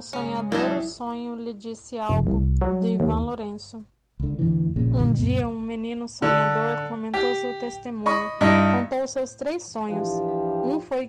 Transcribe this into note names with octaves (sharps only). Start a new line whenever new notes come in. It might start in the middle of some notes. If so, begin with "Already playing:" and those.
C#3 G#3 C#4
F#3 D4 E4 G4 A4 D#5 E5
F1
C2
F#3
D#2
C#2 D3
E2 A2 D3 E3
A#1 A#2 C#3
G2 A#2 D3 D#3
C#2 F#2 A#2 B3
D3
G4
D#5 B5 C#6
G2 D#4 E4 D#5
E3 F3 D4 G4